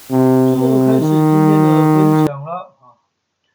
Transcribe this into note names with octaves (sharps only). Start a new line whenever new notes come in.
C3
C3
D#3